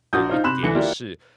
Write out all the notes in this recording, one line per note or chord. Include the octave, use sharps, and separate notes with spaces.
A#1 F#4 D#6 G6
D#4 F4 C5
C3 B5 C6 F#6 E7
D2 D3 E3 C#7
A#3 E4 F4 G4 D5